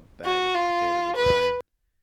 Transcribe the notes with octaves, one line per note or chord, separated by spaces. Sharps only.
F#4
F4
B4